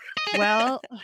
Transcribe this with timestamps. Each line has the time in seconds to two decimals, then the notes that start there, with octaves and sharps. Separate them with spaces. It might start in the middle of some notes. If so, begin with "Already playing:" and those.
0.17 D#5
0.27 G#4
0.36 D#5